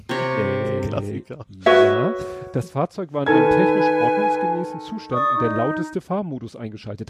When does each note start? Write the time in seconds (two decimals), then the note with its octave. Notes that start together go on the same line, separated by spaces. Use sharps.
0.09 C3 C#5 A#5
1.66 F#4 B4 C#5 E5
3.26 D#3 A4 B4 G#5 G#6
5.12 D5 C#6 D#6
5.35 D#4